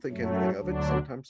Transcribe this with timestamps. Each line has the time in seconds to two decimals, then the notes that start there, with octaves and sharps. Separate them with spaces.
0.11 F#2 F#3 A3
0.60 D2 D3 F#3 D4